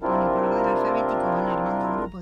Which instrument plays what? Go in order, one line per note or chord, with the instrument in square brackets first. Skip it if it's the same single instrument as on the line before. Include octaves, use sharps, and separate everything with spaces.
[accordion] C3 C4 D4 E4 F4 A#4